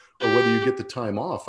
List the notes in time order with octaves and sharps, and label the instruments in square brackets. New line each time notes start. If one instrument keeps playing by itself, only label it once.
[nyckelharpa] G4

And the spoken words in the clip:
or whether you get the time off.